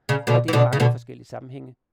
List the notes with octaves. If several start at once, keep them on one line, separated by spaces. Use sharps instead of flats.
C#3
B2 D3
E3
B2 D3
C#3
B2 D3